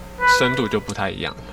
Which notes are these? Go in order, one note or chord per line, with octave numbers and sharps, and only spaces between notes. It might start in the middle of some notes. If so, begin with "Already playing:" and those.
B4